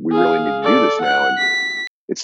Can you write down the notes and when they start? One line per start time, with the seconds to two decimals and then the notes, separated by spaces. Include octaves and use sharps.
0.11 G#4 F5
0.63 A4 D5
1.02 F#5 F#6
1.38 B6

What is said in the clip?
we really need to do this now. And it's